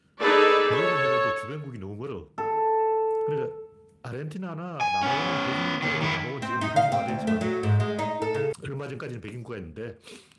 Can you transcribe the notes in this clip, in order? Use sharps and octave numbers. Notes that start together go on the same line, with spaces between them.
D#4 G#4 A4 B4 D5
A4 C#5
A4
G#5
B3 C#4
D#2 D#3
D#3 E4
C4
D#4
F5
C4
D2
A3
F#3
G#2
G#3
D#4
A4
C#3